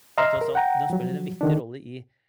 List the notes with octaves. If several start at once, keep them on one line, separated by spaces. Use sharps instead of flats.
D#5 E5 A#5 C6 E6 F6
A#4
F#5 G5 A#5
F3 F#3
D3 D#3 D4